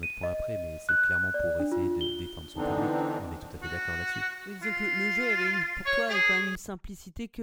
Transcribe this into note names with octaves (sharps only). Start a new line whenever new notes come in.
D#7
D#5
F#6
D5
D4
F4
G7
D3 E3 B3 C4 D4 D#4
F#4
F4
C#5
G#4